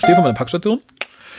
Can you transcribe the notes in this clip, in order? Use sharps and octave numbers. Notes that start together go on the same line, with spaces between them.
F5